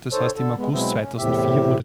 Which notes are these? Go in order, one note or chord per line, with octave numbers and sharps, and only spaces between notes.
D#3 A4 C5 C#5
D3 A4
G#3 B3
B2 F#3 G#3 B3 C4 E4
C#4
E2 A2 C3 G4 E5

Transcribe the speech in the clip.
Das heißt, im August 2004 wurde